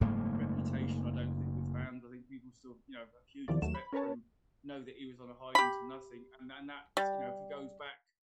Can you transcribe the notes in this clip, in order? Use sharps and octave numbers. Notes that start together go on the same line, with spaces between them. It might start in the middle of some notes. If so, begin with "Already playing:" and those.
F#1 G#2 A3 A#3
E2 C3 D#3 F3 D5
D#2 F#3 A3 E7
B5
C#4 A#4 B4 C#5 A5
G4 B5
G3